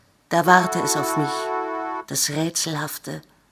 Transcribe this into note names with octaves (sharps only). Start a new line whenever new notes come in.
E4 F#4 A4